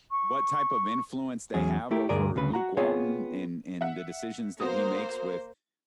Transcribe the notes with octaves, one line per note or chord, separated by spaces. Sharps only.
C#6
E2 F#3 C#4 G#4
A3 E4 G4 A#4
D2 G2 G#4 A#4 D5
D2 C#3 B4
F#4 F#5 A#5
B3 C4 F4 G#4 C#5
E5 F#5
A#3 B3 F#4 C5 D#6